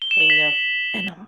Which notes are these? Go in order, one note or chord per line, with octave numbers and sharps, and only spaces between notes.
G7
E7
F#7
B6